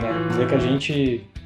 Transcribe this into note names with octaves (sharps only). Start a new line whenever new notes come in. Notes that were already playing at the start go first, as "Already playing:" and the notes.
Already playing: A2 F4
E3
A2 F#4
E3